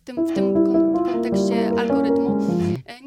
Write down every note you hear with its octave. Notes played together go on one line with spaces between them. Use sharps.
E4
G3
E4
E4
F4
A#3
G3
A#3
A#4
C#4
A#4
G#3
F3